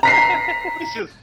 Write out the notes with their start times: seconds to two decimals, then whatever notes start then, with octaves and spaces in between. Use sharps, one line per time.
0.03 A#5 B6 C7